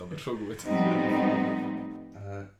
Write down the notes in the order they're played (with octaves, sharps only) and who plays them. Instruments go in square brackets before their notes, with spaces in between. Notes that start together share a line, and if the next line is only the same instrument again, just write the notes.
[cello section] A2 F3 G3 B3 C4 D#4